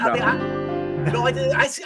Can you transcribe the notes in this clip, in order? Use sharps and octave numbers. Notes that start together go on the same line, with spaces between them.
G1 G2 F3 C4
D4
G4
G4
F4
D2 D3 F3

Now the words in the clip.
I mean, No. I, you don't like that? I see.